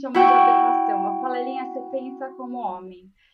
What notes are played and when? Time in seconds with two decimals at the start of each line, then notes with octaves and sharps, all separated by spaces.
0.14 E4 F#4 G5